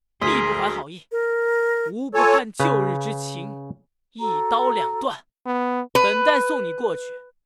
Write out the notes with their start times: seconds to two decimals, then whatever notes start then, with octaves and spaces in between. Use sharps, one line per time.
0.21 D2 G#4 A#4 C6 D#6 B6
1.10 A#4
2.14 F4 A4 C#5 G#5
2.60 C#3 B4
4.19 F#4 A4 A#5
5.46 B3
5.95 B4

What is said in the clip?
必不怀好意。吾不看旧日之情，一刀两断。本待送你过去，